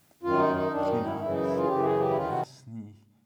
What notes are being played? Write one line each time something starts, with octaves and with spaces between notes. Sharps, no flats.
F#2 D#3 F4
D#4
D#4
F#2 D#3 D4
D#4
E4
F#2 C#3 E3 E4
D#4
E4
F4
G#4
F#2 C#3 E3 G4
G#4
G4
E4
D#3 F4
F#4